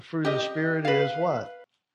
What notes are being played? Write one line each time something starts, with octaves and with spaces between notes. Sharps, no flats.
G4 D#5
B4 F5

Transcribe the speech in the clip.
fruit of the Spirit is what?